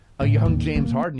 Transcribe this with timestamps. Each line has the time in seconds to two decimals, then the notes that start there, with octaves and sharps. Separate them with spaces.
0.21 A2 A3
0.45 D#2
0.76 A#3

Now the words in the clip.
a young James Harden.